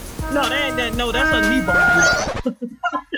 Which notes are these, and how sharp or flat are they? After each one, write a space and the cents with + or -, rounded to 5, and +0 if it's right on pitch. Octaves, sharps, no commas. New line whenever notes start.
D#4 +20
D#4 +20
F5 +30